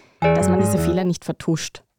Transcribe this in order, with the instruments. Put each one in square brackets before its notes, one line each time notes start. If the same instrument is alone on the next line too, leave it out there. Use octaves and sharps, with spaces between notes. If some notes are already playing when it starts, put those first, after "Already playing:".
[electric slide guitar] E2 E3 [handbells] G#4 D5 G#5
[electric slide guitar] F#2 F#3
G#2 G#3
E2 E3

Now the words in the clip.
dass man diese Fehler nicht vertuscht.